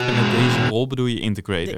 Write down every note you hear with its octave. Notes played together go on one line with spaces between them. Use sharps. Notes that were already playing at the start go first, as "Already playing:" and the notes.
Already playing: B2 F#4
G#3
B2